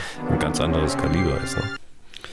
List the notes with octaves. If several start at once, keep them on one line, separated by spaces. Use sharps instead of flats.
D3 D#3 F#3 A#3 B3 D4
C3 C4 C#4
G4 C7
F6 A6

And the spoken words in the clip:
ein ganz anderes Kaliber ist. Ne?